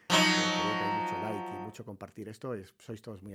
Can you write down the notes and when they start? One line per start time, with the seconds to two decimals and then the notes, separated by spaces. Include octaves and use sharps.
0.10 F3 F#3 D#4